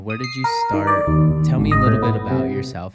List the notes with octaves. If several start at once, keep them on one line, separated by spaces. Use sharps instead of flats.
D#6
C7
A#4
D#3
D5
D#2
D#2
G#1
D#5
A2
B3
C3